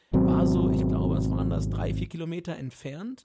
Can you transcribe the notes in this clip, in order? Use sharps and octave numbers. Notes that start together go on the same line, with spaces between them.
G#1 B2 F#3 C4